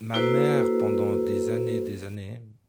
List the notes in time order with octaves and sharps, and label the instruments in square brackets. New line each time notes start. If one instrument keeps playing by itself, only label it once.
[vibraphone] A#3 E4 F#4 A4 B4 C5